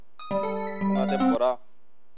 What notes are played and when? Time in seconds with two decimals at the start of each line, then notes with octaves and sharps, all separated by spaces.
0.19 D#6
0.31 G3
0.43 A4
0.67 B6
0.81 G3
0.95 F5
1.09 F#5
1.20 C4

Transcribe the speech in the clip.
una temporada.